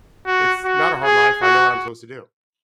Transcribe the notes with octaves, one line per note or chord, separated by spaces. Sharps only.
F#4
F#4
G#4
F#4